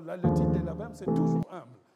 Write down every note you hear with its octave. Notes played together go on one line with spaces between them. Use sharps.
D#2 C#3 F3 A3 D4
C3 E3 A3